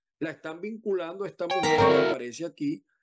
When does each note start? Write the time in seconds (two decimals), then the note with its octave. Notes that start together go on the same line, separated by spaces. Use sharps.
1.51 C#5 G5
1.63 A#3 B3 G5 A#5 B6
1.78 D3 C4 A#4 C#5
1.89 E4 F#4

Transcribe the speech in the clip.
La están vinculando a esta mujer que aparece aquí